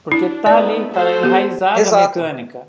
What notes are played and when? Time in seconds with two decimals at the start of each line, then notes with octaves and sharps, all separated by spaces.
0.12 D4 E4
0.46 A3 B3 D#4 D5
0.90 F#4 A4 C5
1.23 B3 G4